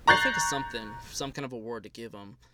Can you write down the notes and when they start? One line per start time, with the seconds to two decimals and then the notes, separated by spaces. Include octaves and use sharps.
0.07 A#5 C#6 F#6 G6 A6 C7